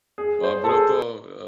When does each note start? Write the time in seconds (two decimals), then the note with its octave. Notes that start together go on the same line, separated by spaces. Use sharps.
0.18 G#4
0.43 C5
0.64 A4
0.69 G#4